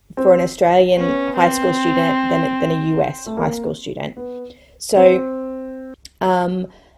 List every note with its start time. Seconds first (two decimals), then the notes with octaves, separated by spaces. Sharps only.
0.17 C4
0.97 B3 C#4
1.37 C4
3.26 A3
3.37 A#3
4.17 B3
4.97 C4